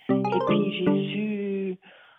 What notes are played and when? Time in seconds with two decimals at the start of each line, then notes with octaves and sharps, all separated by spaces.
0.09 C3 G3
0.25 G#4
0.32 A#4
0.40 C5
0.47 D3 F3 G#3 D5
0.86 D3 G3